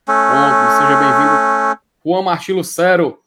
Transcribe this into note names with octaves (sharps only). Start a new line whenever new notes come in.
A3 C#4